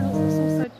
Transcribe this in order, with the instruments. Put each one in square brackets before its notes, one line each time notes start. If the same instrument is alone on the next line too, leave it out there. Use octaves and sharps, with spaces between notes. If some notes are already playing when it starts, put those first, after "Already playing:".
Already playing: [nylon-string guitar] G2
[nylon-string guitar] D#3 [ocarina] D#5